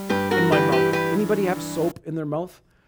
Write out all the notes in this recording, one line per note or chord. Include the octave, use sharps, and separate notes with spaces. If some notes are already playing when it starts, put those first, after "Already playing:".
Already playing: G3
G2 G4 B4
F#4 A#4
E3 G4 B4
G4 B4
G4 B4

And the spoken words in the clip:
in my mouth. Anybody have soap in their mouth?